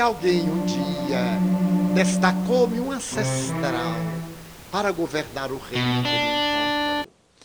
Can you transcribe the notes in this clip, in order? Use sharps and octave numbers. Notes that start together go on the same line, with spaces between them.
F3 F#3 D4
C3
E3
B2
D4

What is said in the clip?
alguém um dia destacou-me um ancestral para governar o reino em que me encontro.